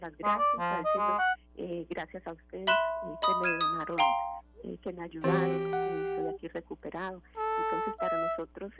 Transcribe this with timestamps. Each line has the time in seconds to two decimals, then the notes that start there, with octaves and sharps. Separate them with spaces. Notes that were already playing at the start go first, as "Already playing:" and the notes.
0.24 G#3
0.39 D5
0.59 F3
0.85 D#5
0.98 G#3
1.18 F#5
2.67 E5 B5 C6 F#6 E7
3.22 D#5 B5 D#6
3.44 F6 G#6 D#7 E7
3.61 D#6
3.98 F5 G5 A#5 C6
5.24 E3 C4 F#4 G4
5.73 F#5
7.37 A4
8.00 E5